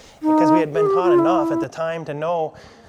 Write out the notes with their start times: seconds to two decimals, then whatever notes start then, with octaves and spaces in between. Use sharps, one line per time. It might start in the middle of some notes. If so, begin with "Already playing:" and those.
0.22 D#4
0.74 G#4
0.86 G4
1.03 F4
1.19 E4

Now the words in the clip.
because we had been taught enough at the time to know